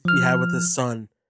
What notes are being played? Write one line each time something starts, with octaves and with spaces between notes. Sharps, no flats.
F3 F6